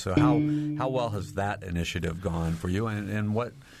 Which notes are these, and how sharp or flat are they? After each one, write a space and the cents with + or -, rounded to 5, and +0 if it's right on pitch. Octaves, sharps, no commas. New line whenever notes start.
D3 +0 D4 +40